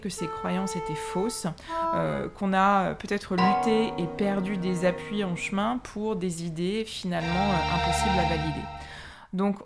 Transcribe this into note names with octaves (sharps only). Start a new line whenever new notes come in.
A4
E4
G#4
D#3 B3 C#4 A#4 F#5 B5 C6
D2 A#4 F5 G5 A#5 E6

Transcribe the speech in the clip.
que ces croyances étaient fausses, euh, qu'on a peut-être lutté et perdu des appuis en chemin pour des idées finalement impossibles à valider. Donc